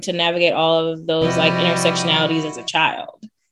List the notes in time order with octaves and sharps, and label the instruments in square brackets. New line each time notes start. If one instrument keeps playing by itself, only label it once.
[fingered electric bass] C3 F3 [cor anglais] G3 [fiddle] E4 F#4 [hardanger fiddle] D#5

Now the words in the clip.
to navigate all of those like intersectionalities as a child